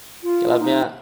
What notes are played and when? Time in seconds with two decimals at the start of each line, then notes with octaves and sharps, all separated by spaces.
0.23 F4
0.59 D#4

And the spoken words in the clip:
que ela venha